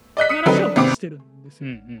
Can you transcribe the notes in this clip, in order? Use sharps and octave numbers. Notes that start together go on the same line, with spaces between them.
D5 D#5 F#6 B6
D#6 C#7 D#7
D3 F#3 C4 D#4 A4 B4
D4
G#1 C3 B3 C4 D6